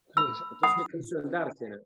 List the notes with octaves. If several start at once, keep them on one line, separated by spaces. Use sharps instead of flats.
B5 E6
F#5 B5 D#6